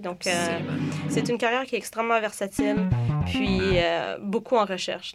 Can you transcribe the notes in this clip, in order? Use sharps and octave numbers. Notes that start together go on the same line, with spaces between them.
G2 D3 D#3 F#3 B3 C#4
C#4
F#3
A#2
D3
F2
C4
B1
F2
F1